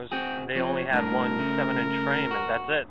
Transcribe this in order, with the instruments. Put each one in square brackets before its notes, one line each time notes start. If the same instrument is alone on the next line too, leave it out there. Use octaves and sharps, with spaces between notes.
[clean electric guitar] C4 F#4 G#4 [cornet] G5
[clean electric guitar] F3 C4 [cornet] C#5
[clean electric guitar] C2 A2 D4 [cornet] A#4
[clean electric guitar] C#3 A3
F#4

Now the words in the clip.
It was, they only had one seven-inch frame, and that's it.